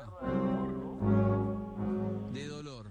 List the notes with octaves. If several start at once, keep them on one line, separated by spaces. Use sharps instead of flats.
C2 C3 F#3 C4
G#1 G#2 F#3 C#4
G#1 G#2 F#3